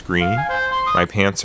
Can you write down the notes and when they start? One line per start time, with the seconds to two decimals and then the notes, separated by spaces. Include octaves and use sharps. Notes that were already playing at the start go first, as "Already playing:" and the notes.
0.21 F5
0.38 G#5
0.49 C5
0.71 C6
0.87 D#6